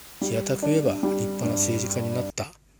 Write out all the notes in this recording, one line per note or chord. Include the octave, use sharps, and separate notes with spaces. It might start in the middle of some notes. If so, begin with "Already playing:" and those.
G3
D4
G3
G2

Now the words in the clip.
平たく言えば立派な政治家になった、